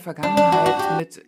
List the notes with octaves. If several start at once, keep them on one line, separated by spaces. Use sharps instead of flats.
D4
D4
F#4
F#4
G4